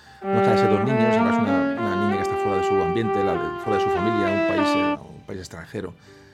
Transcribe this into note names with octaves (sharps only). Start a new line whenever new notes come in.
G3
A3
A#3
C#4
F4
G4
G4
F4
G4
F4
E4
D4